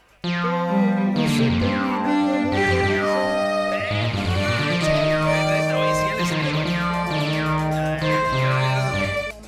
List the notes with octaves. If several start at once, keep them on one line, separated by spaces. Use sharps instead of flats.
F3
G3
D#3 A#3
D3
C3
F2
G2 C4
D4
G2 G4
F2
G2
D#5
G#2
A#2
G2
F2
G2 D5
A#2
D3
F3
D#3 D#5
D3
D#3
D5
C5
F3
D#3
D3
D#3
F3 D5
D#3
D3
D#3
D#3 C5
C3
D5
G2